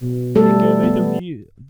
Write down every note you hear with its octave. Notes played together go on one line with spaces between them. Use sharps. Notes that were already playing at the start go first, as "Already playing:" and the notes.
Already playing: B2
G3 A3 A4
B3